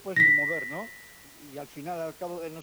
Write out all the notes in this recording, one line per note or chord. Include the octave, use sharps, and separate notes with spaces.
A#6 B6